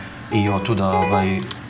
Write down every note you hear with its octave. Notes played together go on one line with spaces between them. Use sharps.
G#4
B4
G#4
B4
G#4
F#4